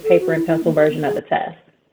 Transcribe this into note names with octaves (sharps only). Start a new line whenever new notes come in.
A4
F#4
E4
E4
A#3
G4
B3
G#4